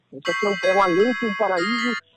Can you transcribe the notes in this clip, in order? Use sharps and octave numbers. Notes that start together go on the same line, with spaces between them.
C#6 E6 G6 B6 C7 F#7
G#6 B6 C7 D#7
E6
D#6 F6 A#6 C7
A6 B6 C7 F#7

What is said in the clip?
Isso aqui é um, é um alento, um paraíso